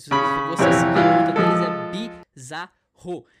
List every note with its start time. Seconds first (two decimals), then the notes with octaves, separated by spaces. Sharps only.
0.11 C#3 B5
0.59 F2 C3 E3 C4 C#5
0.95 G2 E3 F4
1.36 F3 G#3 A4